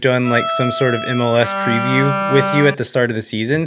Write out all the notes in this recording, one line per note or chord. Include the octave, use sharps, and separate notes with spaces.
E5
G3